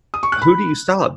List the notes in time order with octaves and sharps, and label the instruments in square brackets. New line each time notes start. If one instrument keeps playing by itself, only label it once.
[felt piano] D#6
C#6
F#6
B5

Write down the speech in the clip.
who do you stop?